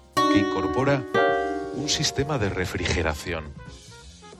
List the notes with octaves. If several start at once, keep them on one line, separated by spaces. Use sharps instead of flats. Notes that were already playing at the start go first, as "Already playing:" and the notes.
D4 D#4 F#4
G4 A#4 C#5 F5